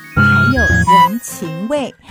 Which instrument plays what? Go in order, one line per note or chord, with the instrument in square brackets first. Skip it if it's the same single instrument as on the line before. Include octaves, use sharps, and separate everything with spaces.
[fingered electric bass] G2 C3 G#3 [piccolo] F6
[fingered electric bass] D#2 [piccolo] G#6
[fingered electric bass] E2 A2 F3
[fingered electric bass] F3 [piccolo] B5